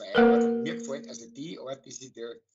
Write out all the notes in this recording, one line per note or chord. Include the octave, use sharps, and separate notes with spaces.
A#3 A#4 B4